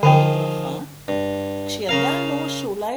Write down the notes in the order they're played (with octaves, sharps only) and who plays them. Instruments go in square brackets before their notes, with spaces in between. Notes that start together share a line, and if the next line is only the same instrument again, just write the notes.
[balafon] D3 G5 [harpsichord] D#3 F3 G#4
[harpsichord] G2
C#3 A#4 F5